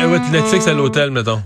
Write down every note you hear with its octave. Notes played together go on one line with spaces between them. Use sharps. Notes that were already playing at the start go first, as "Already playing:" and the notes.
Already playing: B3
A3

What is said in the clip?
Netflix à l'hôtel, mettons.